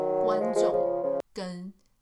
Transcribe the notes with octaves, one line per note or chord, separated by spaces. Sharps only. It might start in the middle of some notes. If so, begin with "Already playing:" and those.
Already playing: D#3 F#3
F3 G#3
F3 G#3
C#3 F3
C#3 F3